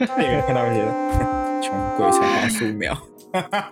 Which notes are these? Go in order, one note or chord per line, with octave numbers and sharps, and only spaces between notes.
C4 B4
D4
C#4 F4 G4